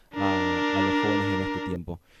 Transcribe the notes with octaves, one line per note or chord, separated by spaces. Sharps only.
D4 A#4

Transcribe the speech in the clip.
a, a los jóvenes en este tiempo.